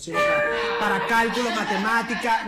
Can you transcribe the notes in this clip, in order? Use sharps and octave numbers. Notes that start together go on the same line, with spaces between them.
D5
A#4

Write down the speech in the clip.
sirvo para, para cálculo, matemática,